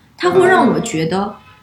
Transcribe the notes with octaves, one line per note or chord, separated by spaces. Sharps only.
F3
C3
A3
A#3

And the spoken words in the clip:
它会让我觉得。